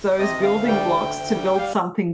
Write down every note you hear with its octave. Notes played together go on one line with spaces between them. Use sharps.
C3 D#5
D2
F5
D2
G3 G5
D2
D2
D2
G3
G3
F5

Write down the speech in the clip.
those building blocks to build something